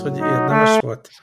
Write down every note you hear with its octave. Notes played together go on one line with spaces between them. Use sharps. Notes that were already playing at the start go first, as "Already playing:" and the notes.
Already playing: A2 F#3
D#4
A3